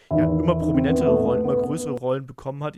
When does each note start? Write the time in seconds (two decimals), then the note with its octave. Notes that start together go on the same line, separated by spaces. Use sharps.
0.11 E2 D#3 E4
0.61 D#4
0.74 C4
0.87 B3
1.01 B3
1.06 A3
1.17 A3
1.25 B3
1.45 B3
1.63 B3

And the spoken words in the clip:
ja immer prominentere Rollen, immer größere Rollen bekommen hat.